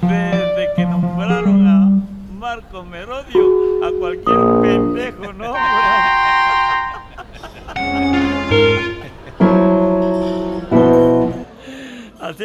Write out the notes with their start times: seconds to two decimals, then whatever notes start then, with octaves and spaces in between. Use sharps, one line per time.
0.03 F3
0.32 D5
0.78 F3
1.03 F3
1.30 G#4
1.45 G3
3.35 F#4 G#4
4.27 A#1 D#6
5.55 F#4 G5 A#5 C6
7.76 F2 G#3 C#4 F#5
8.13 F4
8.51 G#2 A#4
9.40 F3 F#3 E4 A#4
10.71 B2 F3 B3 E4 F#4